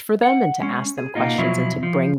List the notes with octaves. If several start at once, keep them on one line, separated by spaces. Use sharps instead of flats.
F#5
G#3 C#4
G#4
B2 A#3 B3 D#4 F4
F2 B2 F3 F#3 C#4 E4
F3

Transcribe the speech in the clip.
for them and to ask them questions and to bring